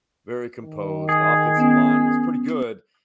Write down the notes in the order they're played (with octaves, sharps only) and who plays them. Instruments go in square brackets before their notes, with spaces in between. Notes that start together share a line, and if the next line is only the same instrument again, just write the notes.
[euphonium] D#3
[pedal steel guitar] G#4
[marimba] B3 C#4